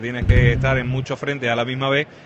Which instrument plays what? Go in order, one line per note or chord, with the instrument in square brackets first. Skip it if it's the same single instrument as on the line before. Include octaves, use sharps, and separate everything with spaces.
[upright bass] F2
A2
C3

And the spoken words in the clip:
Tienes que estar en muchos frentes a la misma vez,